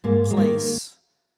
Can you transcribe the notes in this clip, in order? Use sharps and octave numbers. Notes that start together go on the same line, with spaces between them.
G#2 A#3
G#3
D#3 A#3